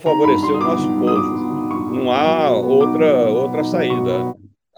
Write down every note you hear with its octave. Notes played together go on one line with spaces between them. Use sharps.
D#3 A#5
G2 B5
G3 C6
D#6
B3 D6
D#3
G2
D#6
G3 D6
B3
D#3
G2 C#6
G3
B3
F#3
B2
B3
D#4 D6
F#3
B2
B3
D#4
F#3
B2 C#6
B3